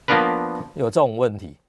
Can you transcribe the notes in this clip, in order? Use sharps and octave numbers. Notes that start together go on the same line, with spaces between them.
F3 A#3 B3 D4 A#4 B4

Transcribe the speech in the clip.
有这种问题。